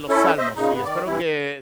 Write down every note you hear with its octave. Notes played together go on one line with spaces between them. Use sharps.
C#4 E4 A4
C5 D#5 E5
A#2 C#3 D#4
G2 B3
D#3 D5
G2 C3 E3 E4